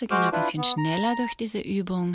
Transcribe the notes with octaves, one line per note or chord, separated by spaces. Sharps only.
G#3 F#4 C5 D6 F6
D4 E4 F4 B4
B3
A#5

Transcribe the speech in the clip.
Wir gehen ein bisschen schneller durch diese Übung.